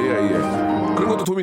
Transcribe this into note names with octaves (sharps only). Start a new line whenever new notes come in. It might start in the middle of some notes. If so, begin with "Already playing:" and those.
Already playing: G#2 C5
D#5
G3 A#3 D#4
D#5
G5
G#2 F5
A#5
G3 A#3 D#4 C6
D6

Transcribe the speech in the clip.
예, 예. 어. 그런 것도 도움이